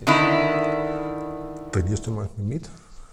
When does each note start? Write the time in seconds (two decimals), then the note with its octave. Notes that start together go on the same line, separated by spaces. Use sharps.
0.07 D3 D#3 E4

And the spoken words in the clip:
ist. Trainierst du manchmal mit?